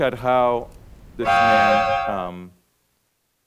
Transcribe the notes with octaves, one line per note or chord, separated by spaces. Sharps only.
C#5 F5 G5 D#6 E6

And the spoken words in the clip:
at how this man um,